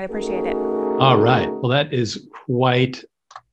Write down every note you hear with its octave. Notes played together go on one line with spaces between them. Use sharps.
A3 C#4 D#4 F#4 G#4 A#4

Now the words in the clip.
I appreciate it. All right. Well, that is quite